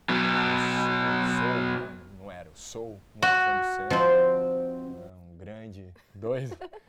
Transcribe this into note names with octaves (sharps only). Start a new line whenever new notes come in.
B2 F#3
F#4
F3 C4 D#4 C5